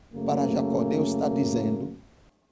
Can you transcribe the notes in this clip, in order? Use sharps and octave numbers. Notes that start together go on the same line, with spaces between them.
F#2 C#3 A3 A#3